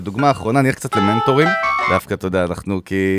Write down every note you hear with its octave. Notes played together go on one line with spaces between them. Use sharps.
F6
G#4 A4 E6 F#7
E5 G5
C#6 D6 C#7
F#4 D5 C6